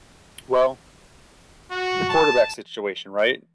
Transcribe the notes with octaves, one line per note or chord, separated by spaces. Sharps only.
F#4
A5